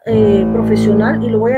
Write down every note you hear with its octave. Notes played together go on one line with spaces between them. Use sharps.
A1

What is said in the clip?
eh, profesional, y lo voy a